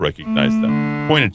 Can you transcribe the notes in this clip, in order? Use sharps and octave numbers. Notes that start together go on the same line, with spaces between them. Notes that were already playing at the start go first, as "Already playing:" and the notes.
A3
D3